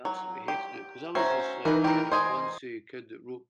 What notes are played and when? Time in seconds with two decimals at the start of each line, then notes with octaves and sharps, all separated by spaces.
0.05 F#3
0.48 G4
1.15 C#4 F#4 C5 E5 A#5
1.65 E3 D#4 E4 A#4 B4
1.84 G4 A#4
2.12 C5 D#5 G#5 A#5 C6 D#6